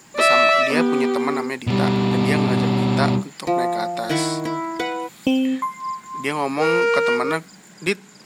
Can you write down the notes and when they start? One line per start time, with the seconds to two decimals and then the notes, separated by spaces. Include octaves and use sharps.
0.16 D5 E5
0.73 B3 G4
1.67 B2 G3
3.47 F3
4.09 D#3 E4 F#5 C#6
4.45 E4
4.79 B4 F#5
5.27 C4
5.62 C6
6.58 A#4